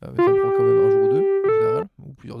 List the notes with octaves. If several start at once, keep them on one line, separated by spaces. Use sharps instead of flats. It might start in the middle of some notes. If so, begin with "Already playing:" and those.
F4
G4
G4
A4